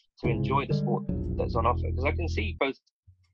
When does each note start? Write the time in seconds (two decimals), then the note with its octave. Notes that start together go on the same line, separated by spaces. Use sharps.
0.24 C2 G#2 C#3 E3
0.70 D3 G3 G#3
1.09 E1 A#1 F#3
1.54 E1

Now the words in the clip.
to enjoy the sport that's on offer because I can see both